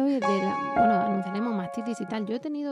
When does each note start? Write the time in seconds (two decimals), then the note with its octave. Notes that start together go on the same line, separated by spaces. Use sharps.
0.22 C#5 G#5 C#6
0.76 F5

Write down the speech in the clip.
hoy es de la, bueno, anunciaremos mastitis y tal. Yo he tenido